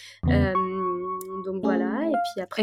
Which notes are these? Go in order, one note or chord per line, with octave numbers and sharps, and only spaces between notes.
E2 C#3 B3
C#6
A3 C#4 G#4
F5